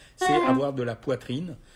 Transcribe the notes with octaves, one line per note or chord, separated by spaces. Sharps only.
F#4
F4
C4